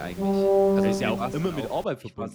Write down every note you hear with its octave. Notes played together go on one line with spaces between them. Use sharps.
G3